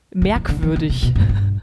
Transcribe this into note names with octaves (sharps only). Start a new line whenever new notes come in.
D3
E3
D3
E3
D3
C3
B2
G2
G2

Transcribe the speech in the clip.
merkwürdig.